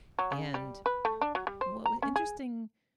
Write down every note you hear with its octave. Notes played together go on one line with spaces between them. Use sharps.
F#3
C#3
G3
B4
A3
D4
F#3
G3
C5
A#5
C#4
G#4